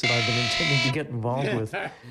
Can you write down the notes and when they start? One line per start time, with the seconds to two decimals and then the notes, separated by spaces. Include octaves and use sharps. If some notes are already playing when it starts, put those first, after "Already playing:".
0.04 E4 F5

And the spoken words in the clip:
that I've been intending to get involved with,